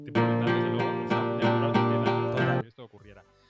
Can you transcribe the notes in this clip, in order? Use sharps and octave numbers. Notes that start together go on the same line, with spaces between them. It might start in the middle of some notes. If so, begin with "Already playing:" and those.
Already playing: D3
A#2 F3 A#3
F3 A#3 G4
F3 A#3 G4
A#2 A#3 D4 G4
A#2 A#3 D4 G4
A#2 A#3 D4 G4
A#2 A#3 D4 G4
C3 F3 C4